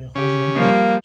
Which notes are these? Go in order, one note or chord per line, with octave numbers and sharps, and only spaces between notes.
C#3 C#4 G4
F3 G3 A#3